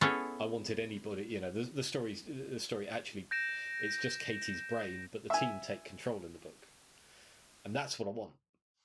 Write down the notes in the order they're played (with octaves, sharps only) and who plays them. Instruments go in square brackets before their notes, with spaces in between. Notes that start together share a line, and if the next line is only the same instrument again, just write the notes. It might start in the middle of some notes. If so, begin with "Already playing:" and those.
[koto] B3 C#4 E4 G#4 A4 C#5
[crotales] G6 A#6 D7 E7
[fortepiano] E5 G#5